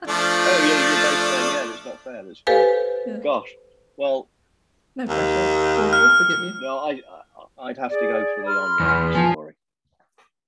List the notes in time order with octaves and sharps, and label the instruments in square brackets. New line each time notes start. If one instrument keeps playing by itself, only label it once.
[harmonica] F3 A3 D4
[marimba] G4 A4 B4 C5 F5 G#5
[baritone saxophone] D#2
[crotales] F6
[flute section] G#4 D5
B5 C6 F6
[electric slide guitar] E2
[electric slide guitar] F3 [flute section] G#5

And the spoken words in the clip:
oh, you're, you're both saying, yeah, that's not fair. That's fine. Yeah. Gosh, well, no pressure. We'll, we'll forgive you. No, I, I would have to go for the online story.